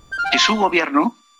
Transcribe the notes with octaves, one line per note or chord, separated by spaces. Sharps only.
G6
F6
G5
F5
C6